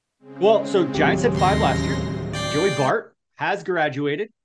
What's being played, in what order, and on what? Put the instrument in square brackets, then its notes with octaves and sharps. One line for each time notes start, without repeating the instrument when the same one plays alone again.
[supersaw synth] C#3 G#3 C4
[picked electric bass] D1 D#3 F#3 [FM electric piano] G4
[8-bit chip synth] D#2 C6 A#6
[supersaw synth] G#3 [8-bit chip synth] D5 G5 C7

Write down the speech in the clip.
Well, so Giants had five last year. Joey Bart has graduated.